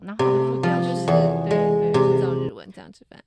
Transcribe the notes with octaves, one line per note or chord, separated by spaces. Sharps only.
C3
F3
E2
G#3
C3